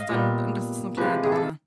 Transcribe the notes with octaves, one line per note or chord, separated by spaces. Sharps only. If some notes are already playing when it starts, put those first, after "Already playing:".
Already playing: D#5 F5
A#2 G3 B3
C3 F3 G#3 B4
G#4
A4